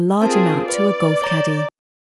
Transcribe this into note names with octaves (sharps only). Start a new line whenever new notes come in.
C4 F4 G#4 A#4 A5
B4 D5
C#5 A#5 A6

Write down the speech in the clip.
large amount to a golf caddy.